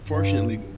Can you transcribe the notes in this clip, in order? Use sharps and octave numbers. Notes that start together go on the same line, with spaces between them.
G2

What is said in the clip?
fortunately,